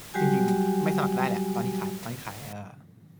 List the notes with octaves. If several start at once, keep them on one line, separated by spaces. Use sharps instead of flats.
F#3 G3 F#4 G4 G#5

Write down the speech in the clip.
จริง ๆ ไม่สมัครได้แหละ ตอนที่ขายตอนที่ขายเอ่อ